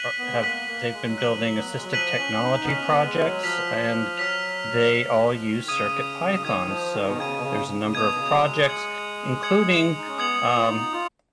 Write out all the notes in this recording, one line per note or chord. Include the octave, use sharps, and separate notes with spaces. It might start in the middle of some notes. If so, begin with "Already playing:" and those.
Already playing: F#6 B6 D#7 F#7
B3
G#3
A#3 F#6 B6 D#7 F#7
A#3
G#3
F#3
F3 F#6 B6 D#7 F#7
F#3
B3
A#3
G#3
F#3
F3 F#6 B6 D#7 F#7
C#4
C#4
D#4
B3
C#4 F6 B6 F7
B3
G#3
F#3
F3 F6 B6 F7
F#3 F6 B6 F7
F#3 F6 B6 F7
A#3
G#3
F3
D#3
C#3 D#6 G#6 D#7
B2
C#3
D#3 D#6 G#6 D#7
F3
D#3
B2
C#3 D#6 G#6 D#7
B2
C#3
C#3
C#3
B2 D#6 G#6 D#7
D#3
C#3
F#3
G#3
D#6 G#6 C#7 F#7
D#6 G#6 C#7 F#7
D#4
C#4
B3 D#6 G#6 C#7 F#7
B3
F4
D#4
F4 D#6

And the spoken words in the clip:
are, have they've been building assistive technology projects, and they all use Circuit Python. So there's a number of projects, including um,